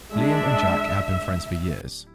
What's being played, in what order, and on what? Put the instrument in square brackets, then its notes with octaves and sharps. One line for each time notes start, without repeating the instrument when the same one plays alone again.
[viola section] G#3 D4 E5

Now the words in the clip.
Liam and Jack had been friends for years.